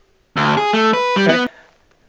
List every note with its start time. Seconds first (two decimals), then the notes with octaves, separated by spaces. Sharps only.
0.37 D2
0.57 G#4
0.73 A3
0.94 B4
1.16 G3
1.29 B3